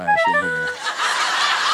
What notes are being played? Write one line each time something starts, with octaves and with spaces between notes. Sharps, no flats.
G#5
E5
A#5
D5
B4